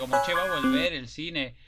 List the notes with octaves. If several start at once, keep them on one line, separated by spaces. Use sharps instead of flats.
C#5 G#5 B5 E6 F#6
C6 D6 F#6 G#6
C4 D6 F#6